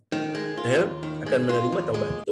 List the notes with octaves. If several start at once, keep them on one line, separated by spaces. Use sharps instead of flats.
D#3
G#3
F4
D#2
D#3
G#3
F4
D#2
G#3